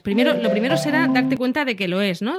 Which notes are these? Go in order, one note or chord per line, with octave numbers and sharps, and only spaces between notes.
B3
B4 D5
F#3
C5 E5
F#3
D3 E5 G5
C4
D3